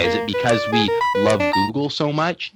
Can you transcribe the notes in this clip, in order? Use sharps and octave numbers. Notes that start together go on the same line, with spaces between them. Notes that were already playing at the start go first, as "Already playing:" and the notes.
A#3
B4
D5
G#4
A#4
B5
B4
D4
A#5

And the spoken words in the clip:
Is it because we love Google so much?